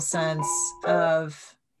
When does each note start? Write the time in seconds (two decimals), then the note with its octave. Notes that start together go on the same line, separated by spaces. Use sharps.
0.13 F4
0.39 G#5 B5
0.83 G#4 B4 C5 D#5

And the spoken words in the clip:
sense of